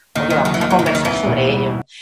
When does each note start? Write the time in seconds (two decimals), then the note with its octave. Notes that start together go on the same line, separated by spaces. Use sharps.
0.16 D#2 D#3
0.30 D#3
0.38 F#3
0.45 D#3
0.54 E3
0.59 D#2 D#3
0.71 E3
0.79 D#3
0.82 D#2 E3
0.95 D#3
1.05 C2 E3
1.26 B2
1.48 G3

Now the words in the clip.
oye, vamos a conversar sobre ello.